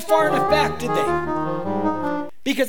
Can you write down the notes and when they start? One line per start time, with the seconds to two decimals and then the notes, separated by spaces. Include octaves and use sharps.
0.09 G#4
0.19 D3 F3
0.29 G4
0.48 D#2 G#4
0.78 D#3
0.88 G#4
1.06 D#2 F4
1.26 D#4
1.35 D#3
1.45 F3
1.64 G#2 G3
1.83 D#4
1.93 F3
2.03 D4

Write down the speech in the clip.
far enough back, did they? Because